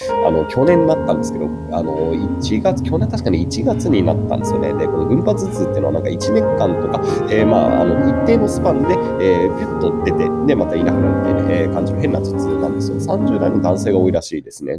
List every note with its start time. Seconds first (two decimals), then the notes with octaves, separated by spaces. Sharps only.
0.01 C5
0.08 G#3 A#4
0.38 G#3
0.62 C5
0.67 C#3 A#4
0.96 D#2
1.26 D#2
1.54 D#2
1.84 C#3 A#4
2.13 F2
2.42 F1
2.71 F1
3.01 F1
3.29 C#3
3.58 A#1
3.88 G#2
4.18 G#2
4.41 A#4
4.46 G#3 G#4
4.75 G#3 G4
5.04 A#1
5.26 A#4
5.33 G#3 G#4
5.56 C5
5.63 G2
5.77 C5
5.92 G#3
6.21 G#3 C5
6.36 G#4
6.43 A#4
6.50 D#3
6.65 G#4
6.77 G#3 G#4
6.87 G4
7.09 D#3 F4
7.37 D#2 D#4
7.67 D#2 C4
7.96 F1 C#4
8.18 D#4
8.26 D#3
8.40 F4
8.55 D#2
8.62 G#4
8.75 G#4
8.84 D#2 A#4
9.05 C5
9.13 C#3
9.27 A#4
9.42 F3
9.49 G#4
9.65 G4
9.71 D#2 G#4
10.00 D#2 G4
10.29 D#2
10.59 G3 D#4
10.81 C4
10.88 G2
11.02 C#4
11.18 G2
11.25 D#4
11.47 G3
11.76 G2
12.05 G3
12.34 G3 C#4
12.62 G#2
12.93 D#3
13.15 D#4
13.21 G#2 C#4
13.50 G#2
13.80 G#2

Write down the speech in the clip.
あの、去年になったんですけど、あの、1月、去年確かに1月になったんですよね。で、この群発頭痛っていうのはなんか1年間とか、えー、まあ、あの、一定のスパンで、えー、ピュッと出て、で、またいなくなってね、えー、感じる変な頭痛なんですよ。30代の男性が多いらしいですね。